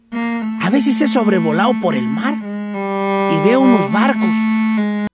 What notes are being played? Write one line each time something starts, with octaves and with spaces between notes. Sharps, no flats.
A#3
A3
A3
A3
G#3
G3
G3
A3
A3
G#3